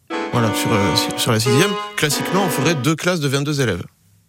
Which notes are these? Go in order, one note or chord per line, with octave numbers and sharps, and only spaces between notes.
G#3 A3 B3 C4 D4 E4
A#2 F#3 B3 D4
G#3 G#4
D2 C#3 A#3 B3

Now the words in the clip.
Voilà, sur, sur la sixième, classiquement, on ferait deux classes de 22 élèves.